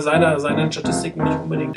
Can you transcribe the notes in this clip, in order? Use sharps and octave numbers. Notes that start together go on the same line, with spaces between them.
F#2 F3 C4 F4
A1 A2 F3 A#3 C#4
C#2 C3 F3 C4 F4
F1 F2 C3 D#3
C3 D#3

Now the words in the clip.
seiner, seinen Statistiken nicht unbedingt